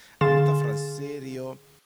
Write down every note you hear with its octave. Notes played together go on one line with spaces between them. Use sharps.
D3 G#4 F5 C6 A6 E7